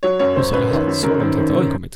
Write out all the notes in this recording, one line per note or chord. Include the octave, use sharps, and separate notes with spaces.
F#3 C#5
F#2 C#5
F#2 C5
F#2 B4
D#3
F#2
F#2 A#4
D#3
D#3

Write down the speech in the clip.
Och sånt. Jaha, så långt har inte Oj. jag kommit.